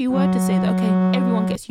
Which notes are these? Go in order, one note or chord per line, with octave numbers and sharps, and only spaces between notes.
F#3